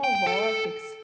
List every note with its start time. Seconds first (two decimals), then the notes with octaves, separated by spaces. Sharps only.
0.04 G5
0.15 G5
0.27 A4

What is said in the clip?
ao vórtex,